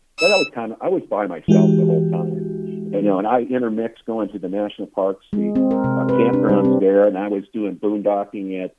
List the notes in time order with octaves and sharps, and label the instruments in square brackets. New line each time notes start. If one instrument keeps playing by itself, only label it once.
[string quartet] E6
[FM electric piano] E3 G#3 F#4 G4
[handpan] G#3
C4
A#4
C3
B4
D4
G3
C4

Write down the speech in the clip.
But I was kind of I was by myself the whole time, you know, and I intermix going to the national parks, the uh, campgrounds there, and I was doing boondocking at.